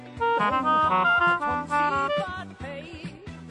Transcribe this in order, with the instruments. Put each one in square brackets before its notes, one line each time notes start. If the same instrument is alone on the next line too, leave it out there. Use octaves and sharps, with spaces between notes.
[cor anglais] A#4
G#3
C4
D#4
F#3
F5
F4
D4
D4
C#4
D5